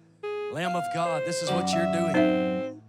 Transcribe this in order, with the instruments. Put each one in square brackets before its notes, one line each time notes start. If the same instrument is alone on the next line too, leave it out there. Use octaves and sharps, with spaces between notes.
[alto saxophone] G#4
F5
C5
[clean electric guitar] F#2 F#4 D5
[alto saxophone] E5
[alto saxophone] C4 [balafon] D#4 E5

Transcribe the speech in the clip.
Lamb of God, this is what you're doing.